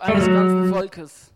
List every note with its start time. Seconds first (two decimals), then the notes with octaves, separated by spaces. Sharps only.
0.08 A3
0.15 G3
0.21 F#3